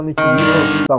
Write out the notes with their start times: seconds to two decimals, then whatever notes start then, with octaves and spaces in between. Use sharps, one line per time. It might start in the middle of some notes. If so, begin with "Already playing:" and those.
0.18 D#3
0.38 G2 D3